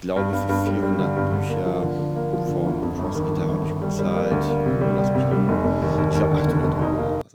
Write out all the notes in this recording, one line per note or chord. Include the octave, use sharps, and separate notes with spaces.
G2
G2
G2
G3
G3
D3
G2
D3
A#3
F3
D3
D3
A#3
F3
D3
D2
F2
G1
D#3
D#3
G1
G1
G3
G3
A#3
D2
A#3
C3
G3
G3
C3
G3
F1
F1
D#2
D#2
D#2
D3
F1
F1
D#4
A#3